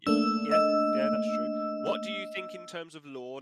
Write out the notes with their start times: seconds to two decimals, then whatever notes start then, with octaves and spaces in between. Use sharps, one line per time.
0.07 A3 A#3 D4 E6
0.51 D#5 E6